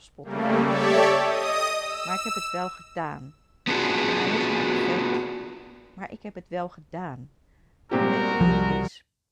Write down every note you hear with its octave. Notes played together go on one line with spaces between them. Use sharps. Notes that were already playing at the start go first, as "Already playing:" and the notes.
C#3 G3 A3 A#3
G4 A4 C#5 D5 E5
D#5 D#6
E6
B3 C#4 D4 F4 F#4 G#4
A#2 G3 G#3 C4 C#4 F#4 G4 A#4
C2 F3